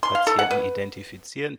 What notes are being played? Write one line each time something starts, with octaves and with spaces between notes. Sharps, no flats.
C6
F5
A4
F#5
B4